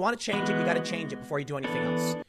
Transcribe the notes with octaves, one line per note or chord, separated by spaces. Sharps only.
E3 G#3 B3 F#4 B4
E3 B3 D4 A4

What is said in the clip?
want to change it, you got to change it before you do anything else.